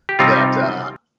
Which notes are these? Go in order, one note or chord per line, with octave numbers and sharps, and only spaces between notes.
G4
C3 G3 C4 D#4 F4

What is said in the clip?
that uh,